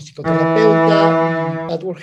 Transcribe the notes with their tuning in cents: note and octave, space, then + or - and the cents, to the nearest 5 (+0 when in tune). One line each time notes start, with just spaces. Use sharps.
E3 -10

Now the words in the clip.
psicoterapeuta y pathwork